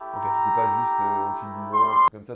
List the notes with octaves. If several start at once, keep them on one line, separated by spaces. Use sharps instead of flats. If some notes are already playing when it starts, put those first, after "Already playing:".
Already playing: A3 E4 G4
A#5
G3 C4 G4 C6